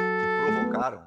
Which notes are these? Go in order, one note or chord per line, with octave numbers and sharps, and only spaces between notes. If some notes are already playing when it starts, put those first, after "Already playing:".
Already playing: F#3 A4
A3
B3